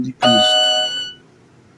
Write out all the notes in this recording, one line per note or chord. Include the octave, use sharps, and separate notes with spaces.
D#5 F#5 F#6